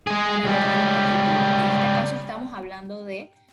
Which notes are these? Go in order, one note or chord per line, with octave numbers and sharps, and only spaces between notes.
G#3 G#4
C#2 G3